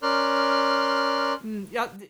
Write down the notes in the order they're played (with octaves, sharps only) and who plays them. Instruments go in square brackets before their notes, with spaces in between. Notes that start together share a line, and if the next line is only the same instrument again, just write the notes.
[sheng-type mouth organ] C#4 A#4 D5 C6 F6 F#6